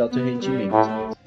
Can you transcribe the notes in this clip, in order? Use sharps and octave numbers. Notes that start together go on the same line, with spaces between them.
B3
G3
A2 A3